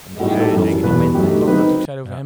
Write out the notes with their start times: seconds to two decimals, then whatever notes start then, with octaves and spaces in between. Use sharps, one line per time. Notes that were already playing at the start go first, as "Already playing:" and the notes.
0.20 A2 G3 D#4 F#4
0.30 G4
0.40 A4
0.51 F#2 E3 G3
0.83 E2 B2 G3 B4
1.14 G2 F#3 A3 D#4 G4
1.47 D#3 F#3 C4 D#4 B4